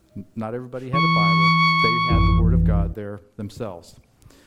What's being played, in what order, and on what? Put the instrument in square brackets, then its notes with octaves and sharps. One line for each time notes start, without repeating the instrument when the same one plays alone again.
[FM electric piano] E3 [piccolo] C#6
[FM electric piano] G#1 F2 E3